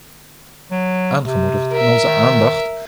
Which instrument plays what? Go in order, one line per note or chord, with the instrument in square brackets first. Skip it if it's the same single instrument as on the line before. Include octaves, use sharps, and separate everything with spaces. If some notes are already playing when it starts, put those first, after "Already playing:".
[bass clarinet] F#3
C3
[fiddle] A#4 E5
[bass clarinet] D#3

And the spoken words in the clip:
Aangemoedigd in onze aandacht